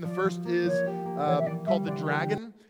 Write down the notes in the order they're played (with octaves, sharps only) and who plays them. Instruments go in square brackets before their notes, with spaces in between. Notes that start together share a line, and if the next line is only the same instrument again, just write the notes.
[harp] F3 [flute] D5
[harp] F3
A#3
[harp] F3 [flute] C#5
[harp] G4
A#3
[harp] E3 [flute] C#5
[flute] E5
[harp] E3 [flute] D5
[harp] G3 [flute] E5
[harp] D3 [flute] D5
[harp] G4 [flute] A#4